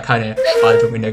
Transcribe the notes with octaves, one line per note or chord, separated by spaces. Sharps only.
C5
E5
A#4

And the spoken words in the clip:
keine Spaltung in der